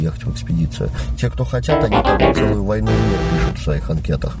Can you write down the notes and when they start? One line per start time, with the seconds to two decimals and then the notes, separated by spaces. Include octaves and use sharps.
1.69 D3 D#3 E4
1.92 F3 G3 B3 C#4 D4 F4
2.05 C4 D4 G4 G#4
2.20 C3 D#3 E3 G3 G#3 C#4
2.35 E2 G#2 C3
2.86 B1 E3 G4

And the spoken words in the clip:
ехать в экспедицию. Те, кто хотят, они там целую войну и мир пишут в своих анкетах.